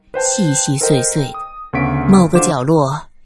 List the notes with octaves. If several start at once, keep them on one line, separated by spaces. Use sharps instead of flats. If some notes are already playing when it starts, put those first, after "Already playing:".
B4 C5 G5 A5
A4 A#4 C5 D#5 G5
D#6
D2 C#3 B3 C#6 B6 D7
D3 F4 C5 D6 E7